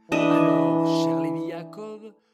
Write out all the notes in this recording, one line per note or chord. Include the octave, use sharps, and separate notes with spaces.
E3 D4 D#5 E5